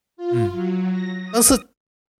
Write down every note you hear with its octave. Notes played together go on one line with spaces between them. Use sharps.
F4
F#3
A#6
D#6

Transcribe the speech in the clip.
嗯。但是